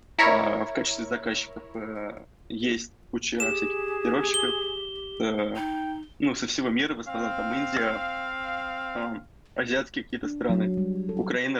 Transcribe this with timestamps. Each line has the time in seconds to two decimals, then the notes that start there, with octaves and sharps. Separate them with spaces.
0.19 E4 A#4 C#5
3.40 G4 G#4 E7
4.34 G7
5.56 D#4 G5
7.08 C4 F5
10.23 D4
10.49 F#3
10.77 G3
11.09 A4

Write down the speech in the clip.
а, в качестве заказчиков. Э, есть куча всяких тестировщиков, э, ну, со всего мира, в основном там Индия, азиатские какие-то страны, Украина,